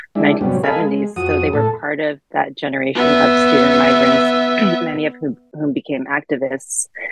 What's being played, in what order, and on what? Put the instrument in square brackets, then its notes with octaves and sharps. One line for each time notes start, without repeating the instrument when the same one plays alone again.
[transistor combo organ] G3 G#3 D4 E4
G2 C3 F#3 G3 B3 C#4
A4 A#4 D#5 F5 G#5 B5
G#3
F2 F#4 D#6
A2 A4
[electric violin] B3 E5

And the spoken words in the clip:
1970s. So they were part of that generation of student migrants many of whom, whom became activists